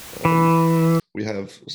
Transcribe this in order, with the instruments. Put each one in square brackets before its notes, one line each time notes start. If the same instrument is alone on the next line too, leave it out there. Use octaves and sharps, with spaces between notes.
[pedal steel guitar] E3